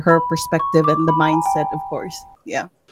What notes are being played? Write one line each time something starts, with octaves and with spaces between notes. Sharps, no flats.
B5
C#6
D6
B5
A#5
G#5
G5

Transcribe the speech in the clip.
her perspective and the mindset, of course. Yeah.